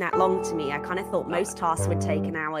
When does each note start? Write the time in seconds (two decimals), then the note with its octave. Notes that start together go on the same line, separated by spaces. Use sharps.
0.13 D#1 A4 E6
1.78 G2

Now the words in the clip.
that long to me. I kind of thought most tasks would take an hour.